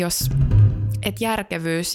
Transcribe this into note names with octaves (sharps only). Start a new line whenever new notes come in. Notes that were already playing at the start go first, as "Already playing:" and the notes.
B2
C#3
A#3
G#2
G#3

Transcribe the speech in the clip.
jos et järkevyys